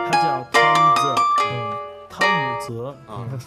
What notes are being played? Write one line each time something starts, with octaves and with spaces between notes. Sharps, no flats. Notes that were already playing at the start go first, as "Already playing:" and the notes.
Already playing: F4 A#4 D5
G#5
F4 A#4 D5 C6
D6
D#6
D6
G#4 D5
G#4 D5 A#5